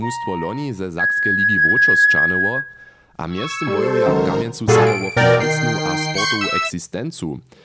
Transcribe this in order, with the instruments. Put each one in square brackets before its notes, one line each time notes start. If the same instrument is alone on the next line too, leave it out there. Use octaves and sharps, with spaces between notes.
[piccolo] A#5
G#6
[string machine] C#6 E6 G#6
[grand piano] G3 [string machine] A4 C5
[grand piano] G#1 C#3 F#3 [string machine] A#4
[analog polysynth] A#2 G3 F4 F#4 G#4 A4
D7
B2 A#4 D5 G5
D#3 G5 C7
C6 C#6 G6 C#7
E5 E6